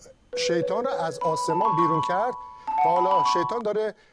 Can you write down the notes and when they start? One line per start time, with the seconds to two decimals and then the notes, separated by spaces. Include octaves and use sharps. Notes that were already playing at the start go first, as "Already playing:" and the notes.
0.33 B4
0.62 C#5
0.91 C#5
1.21 B5
1.50 A5
1.61 B5
1.65 C#6
1.79 C#6
1.94 B5
2.68 A5
2.78 F#5
2.81 A5
2.96 B5
3.11 B5
3.25 C#6